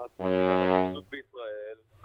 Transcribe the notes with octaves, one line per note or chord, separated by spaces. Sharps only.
F#2